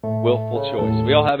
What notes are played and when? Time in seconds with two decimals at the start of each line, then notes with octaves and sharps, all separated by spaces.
0.04 A2 A3
0.55 C#3
0.79 D#2 A2 A4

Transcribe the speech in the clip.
willful choice. We all have